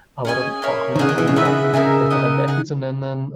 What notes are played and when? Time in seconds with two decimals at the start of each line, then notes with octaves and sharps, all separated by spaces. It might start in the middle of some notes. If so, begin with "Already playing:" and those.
0.25 C#4 G#4 D#5 G#5
0.62 A#3 E4 A#4 C#5
0.96 D#3
0.99 C#3 G#4 D#5 F#5
1.09 D#3
1.18 E3
1.27 C#3
1.36 D#3 B3 F#4 B4 E5
1.45 C#3
1.73 C#3 D#4 A#4 E5 G#5
2.10 B3 D#4 A#4 D#5
2.48 G#4 F#5